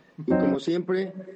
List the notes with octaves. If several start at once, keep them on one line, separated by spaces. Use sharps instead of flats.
F#3 C4 D#4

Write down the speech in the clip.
Y como siempre,